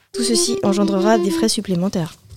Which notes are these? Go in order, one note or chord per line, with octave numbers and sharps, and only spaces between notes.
G4
F4
G4
F4
E4
F4
F4
E4